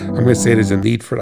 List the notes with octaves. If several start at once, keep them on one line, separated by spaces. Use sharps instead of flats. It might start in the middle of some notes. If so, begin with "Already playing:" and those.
Already playing: G2 E3
B3
G2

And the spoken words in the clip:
I'm going to say there's a need for it.